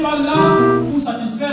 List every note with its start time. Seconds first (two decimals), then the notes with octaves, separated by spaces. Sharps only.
0.34 D3 F3 G3 G4
0.58 B2 A#3 E4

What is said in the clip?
pas là pour satisfaire